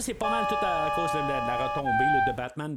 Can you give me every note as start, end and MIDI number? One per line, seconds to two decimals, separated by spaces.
0.23 1.79 74
0.23 1.79 80
1.86 2.31 79